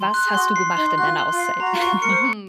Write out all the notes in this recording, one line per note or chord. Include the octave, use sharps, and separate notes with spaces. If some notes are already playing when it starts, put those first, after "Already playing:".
Already playing: C6
F#6
G#4
F#4 C6
C7
D#4 C6
F#4 F#6
F4
C6
F4
C7
F#4 A#5
F4
F#4 C#6
A#4 C#7
C5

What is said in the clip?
Was hast du gemacht in deiner Auszeit?